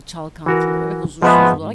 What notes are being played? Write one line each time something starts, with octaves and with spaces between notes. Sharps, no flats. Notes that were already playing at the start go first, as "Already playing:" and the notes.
E3 F#4 A#4
F3 G#3 B3 E5